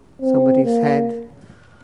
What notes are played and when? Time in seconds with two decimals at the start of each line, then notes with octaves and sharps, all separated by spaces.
0.22 C4
0.65 A#3